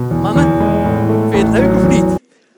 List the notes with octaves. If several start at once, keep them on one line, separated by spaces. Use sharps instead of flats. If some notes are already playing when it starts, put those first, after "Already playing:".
Already playing: B2
E2
E2
G#3
A2
A3
A1
F#3
E2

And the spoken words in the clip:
Mannen, vind je het leuk of niet?